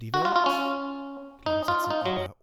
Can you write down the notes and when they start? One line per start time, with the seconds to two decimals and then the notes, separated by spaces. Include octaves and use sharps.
0.14 F#4
0.25 F4
0.36 F4
0.46 C#4
1.46 D#4
1.68 F4
1.90 D#4
2.06 F#3